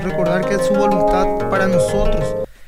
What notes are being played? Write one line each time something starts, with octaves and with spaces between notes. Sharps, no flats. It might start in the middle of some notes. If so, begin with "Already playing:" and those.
Already playing: G3
D#3
F#3
C4
F3
C#4
G#3
D#4
F#3
A#2
F3
G#2
D#3
A3
F3